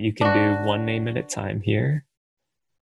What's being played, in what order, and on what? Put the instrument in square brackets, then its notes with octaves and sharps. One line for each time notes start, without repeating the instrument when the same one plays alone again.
[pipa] D4 F#4